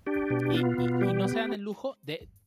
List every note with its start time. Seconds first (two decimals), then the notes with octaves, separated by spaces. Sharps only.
0.07 D4 G4
0.30 B2
0.54 B3 F4
0.78 B2
1.01 G3 G4
1.25 B3